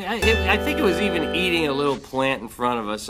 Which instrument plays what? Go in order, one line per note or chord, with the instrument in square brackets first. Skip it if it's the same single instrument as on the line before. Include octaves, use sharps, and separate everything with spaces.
[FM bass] D#2 [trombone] G3 [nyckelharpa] B3 A4 [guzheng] A5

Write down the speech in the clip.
I, it, I think it was even eating a little plant in front of us.